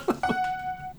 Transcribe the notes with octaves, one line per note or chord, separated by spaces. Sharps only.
F#5